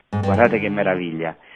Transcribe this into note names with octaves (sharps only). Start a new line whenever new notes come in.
G#2
G2
E3
D3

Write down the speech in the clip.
Guardate che meraviglia.